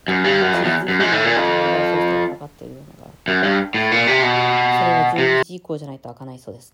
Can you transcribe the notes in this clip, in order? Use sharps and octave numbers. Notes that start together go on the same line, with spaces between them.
F#2
G2
F#2
F2
E2
F#2
G#2
A2
A#2
F2
F#2
G2
A2
A#2
C3
B2
C3